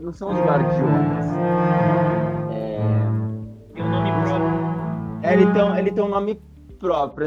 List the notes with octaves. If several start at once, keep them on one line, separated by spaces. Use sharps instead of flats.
D#3 F3
A2 D3 E3
D#3 F3
A2
A2
A2 E3 F#3
A2
F#3 G#3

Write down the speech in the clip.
não são os guardiões é... Tem um nome próprio. É, ele tem, ele tem um nome próprio,